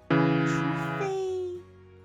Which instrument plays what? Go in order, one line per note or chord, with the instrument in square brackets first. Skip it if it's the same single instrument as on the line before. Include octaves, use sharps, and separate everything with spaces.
[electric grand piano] C#3 E3